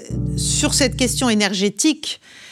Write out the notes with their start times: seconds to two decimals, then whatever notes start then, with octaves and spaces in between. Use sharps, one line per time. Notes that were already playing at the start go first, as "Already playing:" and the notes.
0.10 B1 A#2 D3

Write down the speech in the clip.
sur cette question énergétique